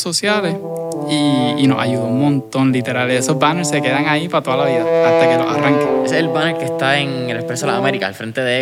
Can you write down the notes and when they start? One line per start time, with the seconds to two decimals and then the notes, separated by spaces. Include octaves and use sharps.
0.24 G3
0.59 E3
0.94 D3
1.64 A2
2.69 A2
3.05 C3
3.40 D3
4.45 E3
4.80 E3
5.50 D3
5.85 C3
6.20 E3
6.91 E3
7.60 G3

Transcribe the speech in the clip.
sociales y, y nos ayudó un montón, literal. Esos banners se quedan ahí para toda la vida, hasta que los arranquen. Ese es el banner que está en el Expreso de las Américas, al frente de